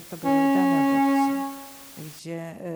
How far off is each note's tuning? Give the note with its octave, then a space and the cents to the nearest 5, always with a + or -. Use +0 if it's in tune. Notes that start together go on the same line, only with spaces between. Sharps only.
C#4 -10